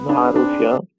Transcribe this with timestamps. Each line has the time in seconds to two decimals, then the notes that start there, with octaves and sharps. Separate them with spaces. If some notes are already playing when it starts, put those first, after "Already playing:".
Already playing: B3 B4
0.08 D4 G#4
0.36 C4 D4